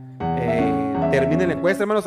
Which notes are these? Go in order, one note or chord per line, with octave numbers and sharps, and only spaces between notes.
E2 F#5
E5
C#4 F#5
E2 F#5
E5
E5
C#4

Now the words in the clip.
eh, terminen la encuesta, hermanos.